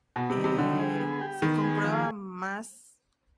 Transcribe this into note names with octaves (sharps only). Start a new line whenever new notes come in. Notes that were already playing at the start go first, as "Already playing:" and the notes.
B2 B3
C3
D#3
C3
D3 G3
G#4
B3
G4
D#3 B3
G#4
F3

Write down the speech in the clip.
eh, se comprueba más